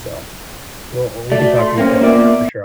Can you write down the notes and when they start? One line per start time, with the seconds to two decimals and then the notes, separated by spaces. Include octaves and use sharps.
1.32 A3 F#4 D5
1.59 C6
1.78 A#3 C4 C#4
2.01 A#3 B3 F4 A#4 D5 E5